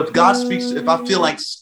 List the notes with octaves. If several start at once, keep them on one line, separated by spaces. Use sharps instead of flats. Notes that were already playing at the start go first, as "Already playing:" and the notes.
B3